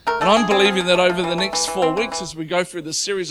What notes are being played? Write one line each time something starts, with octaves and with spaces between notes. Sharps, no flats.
A3 A#4
A3 A4
D3 G#4
C4 G#4
F3
F3
A3
F3
E3
A3
E3
E3
C4
E3
E3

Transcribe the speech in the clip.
And I'm believing that over the next four weeks, as we go through this series